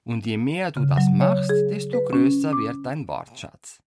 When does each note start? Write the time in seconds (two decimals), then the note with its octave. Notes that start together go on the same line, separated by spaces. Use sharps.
0.77 C#3
0.97 F#3
1.21 C#5
1.49 G#4
1.93 B4
2.13 C#4
2.53 D6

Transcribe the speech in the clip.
Und je mehr du das machst, desto größer wird dein Wortschatz.